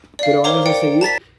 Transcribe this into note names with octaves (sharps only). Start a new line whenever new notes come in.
D5 F5
A#4 C5 C#5 A#5 D6
D5 G5 C#7
A5 A#5 A6 B6